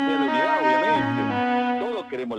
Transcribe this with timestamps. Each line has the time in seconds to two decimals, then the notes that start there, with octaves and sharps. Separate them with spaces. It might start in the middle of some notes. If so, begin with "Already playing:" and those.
Already playing: C#4
0.28 D#4
0.62 D#4
0.95 C#4
1.30 B3